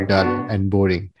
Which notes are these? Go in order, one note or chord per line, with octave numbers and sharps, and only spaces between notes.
B3 D4 F#4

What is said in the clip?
be dull and boring.